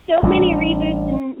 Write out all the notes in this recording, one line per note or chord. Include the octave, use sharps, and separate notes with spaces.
A1 G3 C4 D4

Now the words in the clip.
so many reboots and